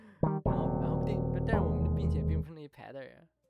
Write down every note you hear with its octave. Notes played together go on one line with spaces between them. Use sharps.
D#3 G3
D#1 C3 F#3
E1 D#2 G#3